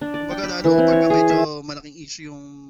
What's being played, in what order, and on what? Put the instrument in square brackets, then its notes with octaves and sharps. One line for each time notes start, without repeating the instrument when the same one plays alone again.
[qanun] D4
D5
G5
B5
E3
C4
C#5
G#4
E5